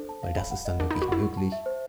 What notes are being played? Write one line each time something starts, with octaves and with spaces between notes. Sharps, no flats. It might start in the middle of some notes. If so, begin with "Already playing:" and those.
Already playing: D4 A4 C5
A5
F5
B5
F#5
D#5
D4 A#4
D#4 B5
F#4
E4 F#5
C#6
A5
E5
C5